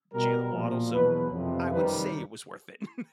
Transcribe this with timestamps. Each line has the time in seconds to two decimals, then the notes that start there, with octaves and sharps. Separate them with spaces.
0.13 B2 G3 A#4
0.52 A#2 F3
0.92 E2 B2 F#3 B4
1.31 F2 C3 F3
1.71 F#2 D#3 G3 B4